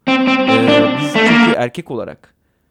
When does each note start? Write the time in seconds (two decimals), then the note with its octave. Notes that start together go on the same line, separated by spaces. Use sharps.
0.08 C4
0.27 C4
0.48 C4
0.68 D4
1.15 A3
1.26 A#3